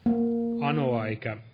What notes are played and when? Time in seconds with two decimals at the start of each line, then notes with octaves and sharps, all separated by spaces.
0.06 A#3